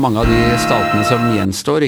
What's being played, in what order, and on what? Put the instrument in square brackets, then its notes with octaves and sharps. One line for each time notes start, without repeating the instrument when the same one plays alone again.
[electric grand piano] A#1 D#3 [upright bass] A3 A#3 [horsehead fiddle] F4 D#5 [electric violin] E6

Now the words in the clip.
mange av de statene som gjenstår,